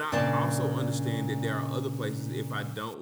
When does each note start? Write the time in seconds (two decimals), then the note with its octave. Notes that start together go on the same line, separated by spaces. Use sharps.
0.12 A#2 C#3 D4 D5 A5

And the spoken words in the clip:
I also understand that there are other places if I don't